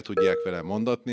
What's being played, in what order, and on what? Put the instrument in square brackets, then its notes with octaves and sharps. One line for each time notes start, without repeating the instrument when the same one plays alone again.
[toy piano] A#4